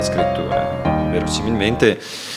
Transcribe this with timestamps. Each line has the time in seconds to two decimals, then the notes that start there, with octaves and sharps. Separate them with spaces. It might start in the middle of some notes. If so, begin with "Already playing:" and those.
Already playing: F2 C3 G3 C5 D#5
0.18 C#5 F5
0.51 C#5 F5
0.85 D#2 D#3 G3 D#5 G5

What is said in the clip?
scrittura. Verosimilmente